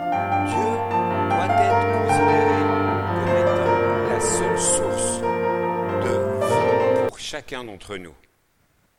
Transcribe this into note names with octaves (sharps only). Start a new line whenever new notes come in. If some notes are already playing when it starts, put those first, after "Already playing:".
Already playing: F3 D4 F5
G2 G5
D4 G5
A#3 A5
A#3
F3 A5
G2
G2 G5
A3 F5
G2 A#4
A3
D3 G5
A#4
A3 A4
G2
G2
E1
F3
D2 C5
F3 D5
E1 A#4
D2
E1 A4
F3 A4
A4
F3 A#4
G2 C5
A#3 C5
A#3
F3 A#4
F3 A#4
F3 A#4
A#4
G2
C5
G3 C5
A2
A#1 D5
A#4
C4 A4
A#4
C4 C5